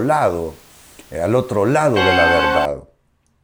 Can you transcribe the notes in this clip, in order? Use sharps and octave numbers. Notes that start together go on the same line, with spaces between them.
C#4 C5 F#5 A5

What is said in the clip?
lado, al otro lado de la verdad.